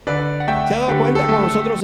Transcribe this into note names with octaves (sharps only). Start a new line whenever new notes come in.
D3 B4 D5
F#5
A3 E5 G5
D3 G4 B4
A4
A3
A4